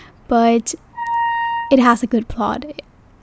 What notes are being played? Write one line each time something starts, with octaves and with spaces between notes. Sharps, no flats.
A#5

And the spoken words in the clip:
but it has a good plot.